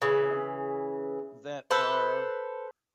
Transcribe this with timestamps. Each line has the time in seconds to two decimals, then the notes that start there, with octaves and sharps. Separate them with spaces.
0.02 C#3 E3
1.71 A4 B4 C5